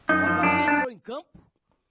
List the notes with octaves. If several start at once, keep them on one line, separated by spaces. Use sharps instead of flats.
F#2 D#4
F3
F#2 D4
D4